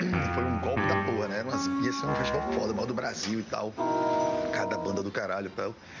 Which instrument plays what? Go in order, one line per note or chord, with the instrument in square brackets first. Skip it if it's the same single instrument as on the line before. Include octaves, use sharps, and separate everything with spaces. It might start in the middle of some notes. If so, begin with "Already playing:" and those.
[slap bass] F2
G2
[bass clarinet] C#4
C#2
D#2
[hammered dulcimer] B2 D#3 E4 A#4